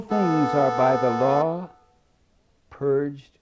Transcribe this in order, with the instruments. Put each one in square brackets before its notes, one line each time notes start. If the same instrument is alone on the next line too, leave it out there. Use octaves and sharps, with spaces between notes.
[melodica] B3 A4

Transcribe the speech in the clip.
things are by the law purged